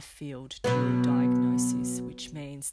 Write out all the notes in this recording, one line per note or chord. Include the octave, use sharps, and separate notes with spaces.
B2 F#3 B3